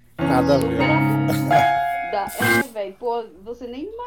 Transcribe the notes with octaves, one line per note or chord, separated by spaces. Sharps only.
E2 C#4
G#2 C#3 A#5 C#7
F5 F#5 G#5 G#6
A#2 G6 C7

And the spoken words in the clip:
Nada super a ver. adulto. da, é, velho, pô, você nem,